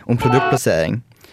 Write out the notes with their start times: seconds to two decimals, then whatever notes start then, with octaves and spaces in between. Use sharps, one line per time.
0.21 A4 A5
0.30 F#5
0.37 F#4 F5